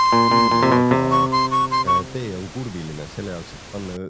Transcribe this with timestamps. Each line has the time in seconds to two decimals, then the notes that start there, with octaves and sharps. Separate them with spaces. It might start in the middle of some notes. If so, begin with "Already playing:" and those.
Already playing: C6
0.12 A#2
0.31 A#2
0.51 A#2
0.63 C3
0.72 B2
0.91 C3
1.11 C#6
1.32 C6
1.51 C#6
1.71 C6
1.87 C#6